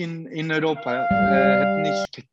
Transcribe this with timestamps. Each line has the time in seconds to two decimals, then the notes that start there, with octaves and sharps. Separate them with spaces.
0.76 F5
1.11 G3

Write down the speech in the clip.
in, in Europa, äh, hätten nicht